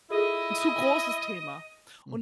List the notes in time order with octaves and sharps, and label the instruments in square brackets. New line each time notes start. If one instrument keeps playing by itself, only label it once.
[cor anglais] E4 [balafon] F4 G#4 A4 [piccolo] D#5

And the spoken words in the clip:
Ein zu großes Thema. Und Mhm.